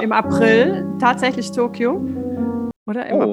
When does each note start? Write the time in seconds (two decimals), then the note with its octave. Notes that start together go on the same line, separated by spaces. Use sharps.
0.24 G2 E3 C#4
1.94 F#2 C4
1.98 D#3
2.15 B3
2.37 A#3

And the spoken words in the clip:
im April tatsächlich Tokio. Oder im oh.